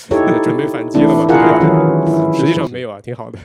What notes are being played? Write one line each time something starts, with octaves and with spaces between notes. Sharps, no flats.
D#4 E4 G4 A4 C#5
E3 A3 C4 D4 E4
E4 F4 G#4 A#4 F5 F#5
D#3 E3 F#3 C#4 G#4
E4